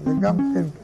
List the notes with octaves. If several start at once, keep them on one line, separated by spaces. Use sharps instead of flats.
C4
G3
F3
C#4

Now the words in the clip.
זה גם כן